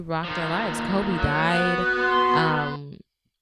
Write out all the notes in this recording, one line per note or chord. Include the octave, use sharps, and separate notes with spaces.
D#3 F3
A#3
F#3
B3 F#4
C6